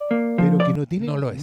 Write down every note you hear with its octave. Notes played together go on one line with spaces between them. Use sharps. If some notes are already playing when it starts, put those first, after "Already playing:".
Already playing: D5
A#3
F3
D5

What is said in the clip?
pero que no tiene No lo es.